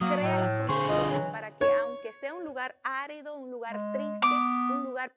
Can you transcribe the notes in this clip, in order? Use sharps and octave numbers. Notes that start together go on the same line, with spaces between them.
F#3 A#3 D#6
A2
D3 G#4 C5 C#6
C2 F4 D#5
E3 F#3
C#5
G#3
B3 D6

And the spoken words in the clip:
crea las condiciones para que, aunque sea un lugar árido, un lugar triste, un lugar